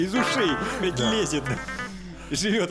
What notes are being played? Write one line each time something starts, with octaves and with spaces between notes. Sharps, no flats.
D2 D3 F3 E4
E4
G#3
A3
F2 D3 F3
B3
C4
C4
B3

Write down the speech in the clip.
из ушей лезет. Живет